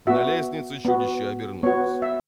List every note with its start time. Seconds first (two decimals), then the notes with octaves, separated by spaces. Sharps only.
0.07 B3 F#4 E5
0.85 B3 F#4
1.63 B3 F#4 C#5
2.02 E5